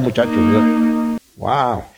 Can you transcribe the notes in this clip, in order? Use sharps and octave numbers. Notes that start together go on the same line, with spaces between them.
A#3 D#4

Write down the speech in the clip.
muchacho, ¿verdad? Wow.